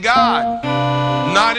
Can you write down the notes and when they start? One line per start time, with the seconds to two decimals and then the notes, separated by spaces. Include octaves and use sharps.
0.16 A#3 F5
0.63 C3 D4 B4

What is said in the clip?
God, not